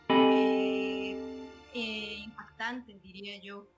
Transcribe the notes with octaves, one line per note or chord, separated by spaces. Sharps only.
C4 G4 A4 D#5 G#5 B5